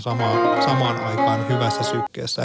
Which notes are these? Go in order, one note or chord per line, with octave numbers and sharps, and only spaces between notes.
C4
A#2 A#3
F3 F4
D#4
A#2 C#4
A#2 C4
A#2
F3
A#2 C#4
A#2
G#3
G#3
G#3